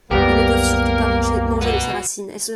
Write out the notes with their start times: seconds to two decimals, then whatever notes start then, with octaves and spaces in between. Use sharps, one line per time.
0.11 C2 F#2 G3 A#3 B3 G4 A#4
1.62 B3 F#4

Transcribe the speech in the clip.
Ils ne doivent surtout pas manger, de ces racines,